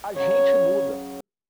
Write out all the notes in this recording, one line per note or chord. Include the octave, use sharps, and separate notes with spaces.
C#3 F#3 C#5